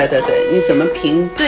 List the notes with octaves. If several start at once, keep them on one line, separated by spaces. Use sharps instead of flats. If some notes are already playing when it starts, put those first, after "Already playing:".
B4
F#4